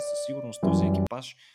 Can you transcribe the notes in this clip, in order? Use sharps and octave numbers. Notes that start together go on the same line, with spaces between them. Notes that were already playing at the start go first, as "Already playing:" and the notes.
Already playing: D5
F#2 E3 G3